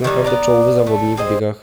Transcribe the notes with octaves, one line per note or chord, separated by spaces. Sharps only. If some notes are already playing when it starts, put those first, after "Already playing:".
D#3 E3 G3 D#4
B3 D5 A#5
A3
C4 G#4 C5 D#5